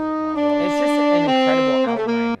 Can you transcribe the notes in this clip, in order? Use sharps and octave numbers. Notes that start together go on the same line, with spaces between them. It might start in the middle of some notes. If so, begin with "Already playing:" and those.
Already playing: D#4
D4
C4
A#3
A3
A#3